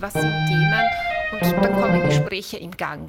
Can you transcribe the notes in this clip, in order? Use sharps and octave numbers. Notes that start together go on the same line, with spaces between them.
D#3 G5
F5
D#5
F3 C5
G3
G3 C5
F3
D3